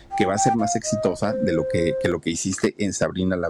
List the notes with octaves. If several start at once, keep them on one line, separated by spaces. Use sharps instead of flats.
G5
G5
F5
D#5
C5